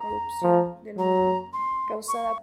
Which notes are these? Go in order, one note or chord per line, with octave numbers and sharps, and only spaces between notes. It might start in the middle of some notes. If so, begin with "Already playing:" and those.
Already playing: A#5
F3
F#3 A#5
C6
C#6